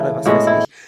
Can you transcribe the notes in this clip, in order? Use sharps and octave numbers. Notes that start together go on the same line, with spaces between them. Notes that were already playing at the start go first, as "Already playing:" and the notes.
Already playing: C#3 E3 A3 E4
A2 G#3 B3 F#4
E4